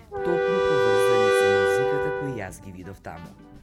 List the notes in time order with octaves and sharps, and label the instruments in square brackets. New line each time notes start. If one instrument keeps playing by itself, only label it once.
[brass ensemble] G4 B4